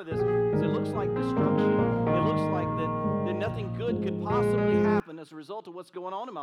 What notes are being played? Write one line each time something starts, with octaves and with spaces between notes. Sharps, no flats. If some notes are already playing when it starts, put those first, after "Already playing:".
A#1 G#4
G4
G#4
G#2 D#3 G3 A#4
A#1 G#4
C4
G#2 D#3 G3 A#3
G#3
A#1 A#3
D#3
G#2 D#3 G3
A#1
G#2 D#3 G3
A#1
G#2 F3
A#1 G#3
G#3
G#2 F3